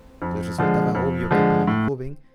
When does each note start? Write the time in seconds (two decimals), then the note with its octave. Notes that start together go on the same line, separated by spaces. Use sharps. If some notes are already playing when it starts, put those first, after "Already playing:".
0.22 F2
0.58 D3 F3 G#3
0.95 F2
1.31 D3 F3 G#3
1.67 A2